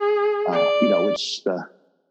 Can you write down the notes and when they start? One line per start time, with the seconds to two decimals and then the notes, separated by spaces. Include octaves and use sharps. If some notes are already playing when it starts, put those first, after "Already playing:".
Already playing: G#4
0.52 D5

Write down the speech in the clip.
Uh, you know, it's the